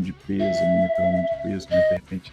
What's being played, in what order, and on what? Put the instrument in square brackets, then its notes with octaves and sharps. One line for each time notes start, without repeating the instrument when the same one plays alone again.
[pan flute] E5
D#5